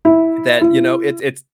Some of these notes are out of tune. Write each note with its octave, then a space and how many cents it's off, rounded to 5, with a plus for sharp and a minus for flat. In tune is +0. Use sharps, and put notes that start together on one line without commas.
E4 -10
E4 +40